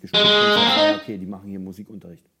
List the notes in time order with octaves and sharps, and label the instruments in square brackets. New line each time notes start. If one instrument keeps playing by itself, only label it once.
[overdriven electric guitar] G#3
G#3
A#3
C4
D#4